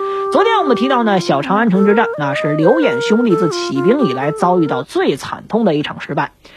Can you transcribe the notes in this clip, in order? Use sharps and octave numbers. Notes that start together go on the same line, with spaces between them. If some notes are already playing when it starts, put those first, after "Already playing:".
Already playing: G4
G4
F4
C4
A4
A#4
D#5
D5
D#5
D5
C5
A#4
A4
F4
F4
G4
A4
G4
A4
A#4